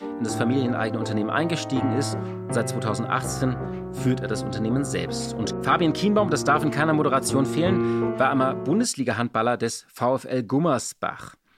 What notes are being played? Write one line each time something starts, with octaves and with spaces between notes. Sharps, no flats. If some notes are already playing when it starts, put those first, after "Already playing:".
Already playing: G3 A#3 D4
A2
C4
A3
D#4
A2
F#3
C3
C4
C2
F#3
C3
C4
C2
A#3
F#3
D#4
A#2
A3
F#3
A#2
A#2
A3
F#3